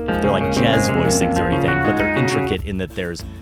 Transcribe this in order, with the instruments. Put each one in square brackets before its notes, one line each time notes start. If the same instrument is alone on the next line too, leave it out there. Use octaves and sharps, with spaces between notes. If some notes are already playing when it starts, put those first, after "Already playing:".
Already playing: [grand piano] A#3 D#4
[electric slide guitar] F3 [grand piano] G#3
[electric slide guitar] C#3 [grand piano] G#3
[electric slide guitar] C#3 [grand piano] A#3
[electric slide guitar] C#3 [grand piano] C4
[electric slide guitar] G#3
[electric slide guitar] C3 [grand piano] C#4
[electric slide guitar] F2 [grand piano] A#3
[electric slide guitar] F2 [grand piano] F4
[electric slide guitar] F3
[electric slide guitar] C#3 [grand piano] F4
[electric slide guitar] F#4
[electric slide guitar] G#3 [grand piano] D#4
[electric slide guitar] D#4
[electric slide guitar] C#3 [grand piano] F#4
[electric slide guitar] C#3